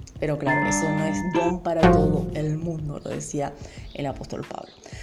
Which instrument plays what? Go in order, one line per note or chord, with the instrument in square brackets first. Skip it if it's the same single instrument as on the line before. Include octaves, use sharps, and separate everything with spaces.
[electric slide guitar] D3 [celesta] A#5 A6 C7
[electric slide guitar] G2 D4
E4 G4 A5
[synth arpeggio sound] G1 A2 F3 F#4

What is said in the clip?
Pero claro, eso no es don para todo el mundo, lo decía el apóstol Pablo.